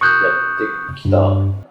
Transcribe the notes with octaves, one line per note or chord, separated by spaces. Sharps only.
C#6 D#6 F#6 G6
G2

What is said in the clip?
やってきた